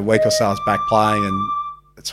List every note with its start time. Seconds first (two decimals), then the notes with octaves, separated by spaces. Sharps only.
0.13 D#5
0.45 D6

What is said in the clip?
week or so, I was back playing, and that's